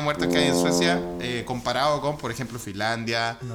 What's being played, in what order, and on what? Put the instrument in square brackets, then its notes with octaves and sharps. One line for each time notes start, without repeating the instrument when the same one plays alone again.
[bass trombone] F2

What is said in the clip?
muertos que hay en Suecia, eh, comparado con, por ejemplo, Finlandia,